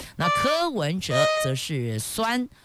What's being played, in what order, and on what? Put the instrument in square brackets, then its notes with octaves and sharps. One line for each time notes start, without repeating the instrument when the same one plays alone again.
[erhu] D5
D#5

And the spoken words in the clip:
那柯文哲则是酸